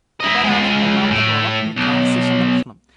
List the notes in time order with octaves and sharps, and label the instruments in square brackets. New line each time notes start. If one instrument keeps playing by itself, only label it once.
[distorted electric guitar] E4 D#5
G#3 F4
A2
B1